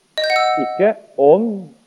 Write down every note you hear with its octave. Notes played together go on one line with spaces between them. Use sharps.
D#5
G6
F#5
E6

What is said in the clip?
Ikke om